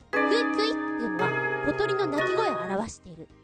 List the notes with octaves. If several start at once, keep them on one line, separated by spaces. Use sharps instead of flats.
C#4 D#4 G#4 B4 D5
C3 G#4 A#4
F#4 D#5 C#6 A6